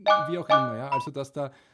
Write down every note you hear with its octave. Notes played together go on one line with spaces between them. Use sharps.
D#5 G#5 D6 F#6
D#5 G#5 D6 F#6
B5